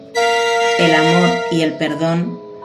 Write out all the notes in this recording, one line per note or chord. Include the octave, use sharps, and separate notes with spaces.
A#4 F5 B6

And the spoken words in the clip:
El amor y el perdón